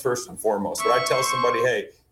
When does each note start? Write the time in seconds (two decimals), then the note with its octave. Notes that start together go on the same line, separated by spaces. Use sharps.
0.79 E5 C#6
1.11 C5